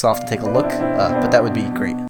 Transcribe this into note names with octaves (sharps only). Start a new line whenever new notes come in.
B2 D5 F5
B2
B4 D5
B2 D4
C4 E4
B2 C4 E4
B2
C4
B3 D4
B2
B2
B2